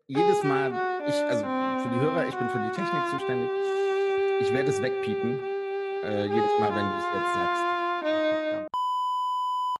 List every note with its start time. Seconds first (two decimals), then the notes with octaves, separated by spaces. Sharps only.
0.16 G#4
0.44 G4
0.74 F#4
1.03 D4
1.47 C4
1.91 C4
2.35 F#4
2.79 F4
3.22 G4
5.42 G4
6.30 G#4
6.73 F4
8.05 D#4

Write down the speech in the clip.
Jedes Mal, ich, also für die Hörer, ich bin für die Technik zuständig. Ich werde es wegpiepen. Äh, jedes Mal, wenn du es jetzt sagst. Verdammt.